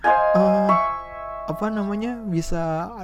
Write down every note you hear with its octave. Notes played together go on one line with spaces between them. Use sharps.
C5 D#5 F5 G#5
E5 C#6